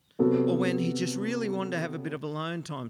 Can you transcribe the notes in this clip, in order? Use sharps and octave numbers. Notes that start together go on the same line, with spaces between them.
C3 F#3 B3 F#4 A4